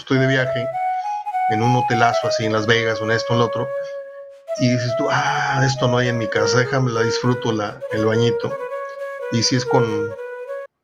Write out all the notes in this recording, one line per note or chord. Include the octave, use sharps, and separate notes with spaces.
E5
D#5
E5
F#5
G#5
G#5
F#5
G#5
F#5
E5
D#5
D#5
C#5
E5
D#5
E5
F#5
G#5
F#5
G#5
D#5
C#5
A#4
G#4
A#4
B4
C#5
B4
C#5
A#4
B4
C#5
B4
C#5
C#5
B4
B4
B4
A#4
A#4
C#5
B4
C#5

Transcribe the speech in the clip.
estoy de viaje, en un hotelazo así en Las Vegas en esto en lo otro, y dices tú, ah, esto no hay en mi casa, déjame la disfruto la, el bañito y si es con,